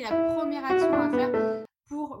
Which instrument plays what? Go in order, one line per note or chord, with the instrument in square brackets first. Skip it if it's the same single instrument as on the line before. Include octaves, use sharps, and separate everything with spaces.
[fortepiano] E4
F#4
E4
D4
B3
A3